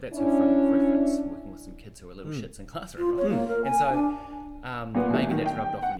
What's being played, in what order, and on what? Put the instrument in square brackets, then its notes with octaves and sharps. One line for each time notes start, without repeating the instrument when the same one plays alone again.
[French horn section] C#4 D4 E4
[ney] F4
C#5
A#3
A#4
G#5
D4
[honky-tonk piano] A#2 B3
E2 A3
D#3
G5
F#5